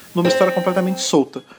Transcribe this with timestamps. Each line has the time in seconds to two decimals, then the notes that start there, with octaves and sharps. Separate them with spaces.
0.25 C4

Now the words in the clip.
numa história completamente solta.